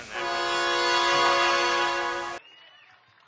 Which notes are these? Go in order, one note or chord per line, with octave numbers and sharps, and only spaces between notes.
B3 F4 G#4 B4 C#5